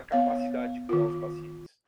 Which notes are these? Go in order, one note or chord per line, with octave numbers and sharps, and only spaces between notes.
B3 C#5 F5
D#3 F4